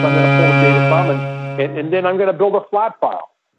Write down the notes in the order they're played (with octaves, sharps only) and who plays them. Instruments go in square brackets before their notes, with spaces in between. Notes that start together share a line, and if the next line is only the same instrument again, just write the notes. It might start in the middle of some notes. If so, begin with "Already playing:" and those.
Already playing: [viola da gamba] C#3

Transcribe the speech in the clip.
I'm going to pull the data from, and, and, and then I'm going to build a flat file.